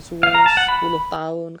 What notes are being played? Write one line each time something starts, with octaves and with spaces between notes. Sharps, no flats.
F5
A#5
A5
F#5
B5